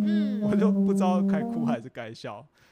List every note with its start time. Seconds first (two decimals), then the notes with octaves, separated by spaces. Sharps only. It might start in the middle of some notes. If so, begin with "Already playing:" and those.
Already playing: G#3
0.41 G#3
0.58 G3
0.74 G3
1.40 A#3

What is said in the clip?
嗯，我就不知道该哭还是该笑。